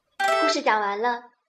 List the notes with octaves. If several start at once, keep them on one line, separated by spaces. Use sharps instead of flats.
G4 A4 E5 G5